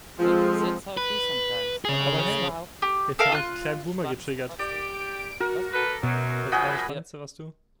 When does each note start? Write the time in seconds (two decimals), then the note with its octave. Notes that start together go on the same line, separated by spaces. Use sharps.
0.19 F3 G#3 C4 F4 A4
0.97 B4
1.85 G#4 C#5
2.82 G4
3.19 A4 A#4 F5
3.32 F4 F#6
4.59 G4 D5 D7
5.40 F#4 A#4
5.73 A4 B4
6.03 F#2 B2
6.52 G2 F3 F#4 D#5 G#5 B5